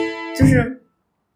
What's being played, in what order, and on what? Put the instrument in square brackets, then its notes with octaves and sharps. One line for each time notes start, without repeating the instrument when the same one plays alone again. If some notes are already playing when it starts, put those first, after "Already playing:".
Already playing: [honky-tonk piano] E4 A4
[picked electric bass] A1 G2 D3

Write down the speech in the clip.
就是